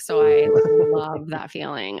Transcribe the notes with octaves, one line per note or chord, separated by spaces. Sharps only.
A4